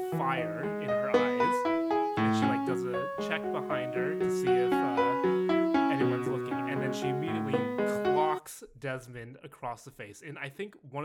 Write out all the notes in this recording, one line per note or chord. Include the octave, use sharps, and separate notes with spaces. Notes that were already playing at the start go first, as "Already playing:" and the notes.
Already playing: F#4
E3
D#4
G#3
D#5
B3
B4
E4
G#4
A2
C#4
F#3
C#5
G#3
F#4
D#4
F#3
F#3
F#4
C#4
B4
F#3
E4
C#4
B2
B2
C#4
G#3
F#4
A2
B3
G#3
F#4